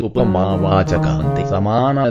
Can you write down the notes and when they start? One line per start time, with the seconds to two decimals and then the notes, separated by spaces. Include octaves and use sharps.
0.16 F#3
0.51 D#3
0.87 D#3
1.22 C#3